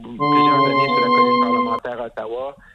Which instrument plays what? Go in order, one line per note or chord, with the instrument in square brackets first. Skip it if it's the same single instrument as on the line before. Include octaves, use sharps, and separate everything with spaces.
[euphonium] D3 [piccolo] C6
[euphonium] C#3
B3